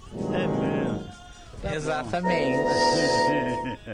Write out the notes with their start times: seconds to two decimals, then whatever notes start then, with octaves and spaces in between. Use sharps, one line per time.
0.14 C2 G2 A#2 D#3 F#3 G#3
2.24 D2 E3 B3 A#5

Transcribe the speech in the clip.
É mesmo. Tá. Exatamente.